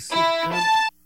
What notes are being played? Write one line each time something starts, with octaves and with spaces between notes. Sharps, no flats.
E4
A5